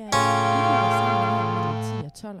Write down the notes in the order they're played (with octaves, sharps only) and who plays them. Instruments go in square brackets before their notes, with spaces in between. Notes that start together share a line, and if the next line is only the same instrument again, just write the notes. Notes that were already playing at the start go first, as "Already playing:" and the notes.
[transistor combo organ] A2 [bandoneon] C#3 F4 [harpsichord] C#4 [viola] F5 G5